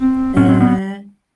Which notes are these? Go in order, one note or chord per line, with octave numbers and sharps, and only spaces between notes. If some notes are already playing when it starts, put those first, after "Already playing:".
Already playing: C4
A2 C#4
C4
B3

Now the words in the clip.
e,